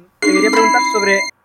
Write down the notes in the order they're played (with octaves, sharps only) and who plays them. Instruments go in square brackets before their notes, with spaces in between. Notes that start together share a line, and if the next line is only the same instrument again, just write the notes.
[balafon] D4 D#4 G#4 [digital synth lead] C7
[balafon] C4 D6
[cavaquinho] E4 B5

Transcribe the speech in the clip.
te quería preguntar sobre